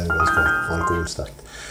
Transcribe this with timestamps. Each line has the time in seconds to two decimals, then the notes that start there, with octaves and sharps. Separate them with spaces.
0.10 F6
0.20 D#6
0.27 G6
0.37 F6
0.46 G6
0.81 C6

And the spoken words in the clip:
er ganske alkoholsterkt.